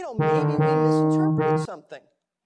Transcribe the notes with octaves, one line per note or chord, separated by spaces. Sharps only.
D#3
D3
D#3
D#3